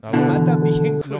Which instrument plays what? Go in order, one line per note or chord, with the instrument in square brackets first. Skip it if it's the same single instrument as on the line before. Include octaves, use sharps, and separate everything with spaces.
[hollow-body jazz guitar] B2 D3 [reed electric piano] E4
[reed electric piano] E3
A4